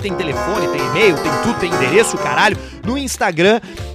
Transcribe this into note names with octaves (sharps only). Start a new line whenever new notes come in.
C#2
B2 G#3
F2 A#4 C5
D3 G3 A4 B4
D#2 G#4 A#4
G4 A4
D#3 G#3 B3
G4 A4
E2 G#4
G4
B2 F#3 A3 C#4 F#4 G#4
D2
D3 G3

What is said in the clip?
tem telefone, tem e-mail, tem tudo, tem endereço, caralho, no Instagram,